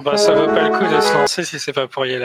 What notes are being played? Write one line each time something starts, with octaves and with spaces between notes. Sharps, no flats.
G#3 G#4
E4
E4
A3 F#4
F#4
F#4
G#3 G#4
F#4 A4
G#4 B4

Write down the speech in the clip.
Bah, ça vaut pas le coup de se lancer si c'est pas pour y aller